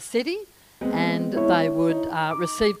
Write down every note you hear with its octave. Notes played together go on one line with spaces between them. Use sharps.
G#3 B3 C4
E4 C#5
D#4
D6